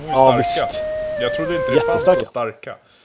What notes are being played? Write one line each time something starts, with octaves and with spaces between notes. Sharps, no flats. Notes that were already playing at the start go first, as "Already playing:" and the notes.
G5
F5
D#5
D5
C5
A#4
C5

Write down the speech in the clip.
var ju starka. visst. Jag trodde inte det fanns så starka.